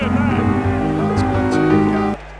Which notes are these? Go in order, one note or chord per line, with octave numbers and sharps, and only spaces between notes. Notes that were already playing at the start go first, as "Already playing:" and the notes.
Already playing: F#1 G#3
B2
G#2 G4
G#4
G#1 G4
G#1 G4
D#3
G#2 G4
G#4
G#1 G4
G4
G#1 F#4
D#3 F#4
G#2 G4
G#3
G4